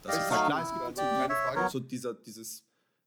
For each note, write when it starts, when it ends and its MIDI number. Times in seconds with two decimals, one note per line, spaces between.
0.08 0.29 67
0.08 0.29 74
0.08 0.29 75
0.08 0.29 77
0.30 0.48 54
0.30 0.48 57
0.30 0.48 63
0.30 0.48 77
0.57 0.88 64
0.98 1.26 67
0.98 1.26 74
1.30 1.49 73
1.30 1.49 76
1.56 1.67 54
1.56 1.67 59
1.56 1.67 70
1.56 1.67 73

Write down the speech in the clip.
Ich ist sage, klar, es gibt jetzt so, keine Frage. so dieser, dieses